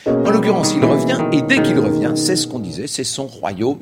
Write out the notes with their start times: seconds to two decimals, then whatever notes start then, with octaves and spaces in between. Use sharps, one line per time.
0.06 B2 A#3 C#4 G#4 D#5
0.25 G3
0.44 G3
0.63 D#3
0.81 B2 E3 A#3 C#4 G#4 D#5
1.19 D#3
1.57 B2 D#3 A#3 C#4 G#4 D#5